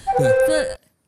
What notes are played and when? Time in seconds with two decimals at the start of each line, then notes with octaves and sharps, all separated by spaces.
0.07 G5
0.14 B4
0.21 C5